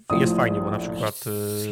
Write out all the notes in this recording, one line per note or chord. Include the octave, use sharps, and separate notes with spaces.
A#1 A2 F3 D#6